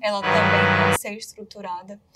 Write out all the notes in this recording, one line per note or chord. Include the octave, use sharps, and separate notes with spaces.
G2 D#3 F#3 B4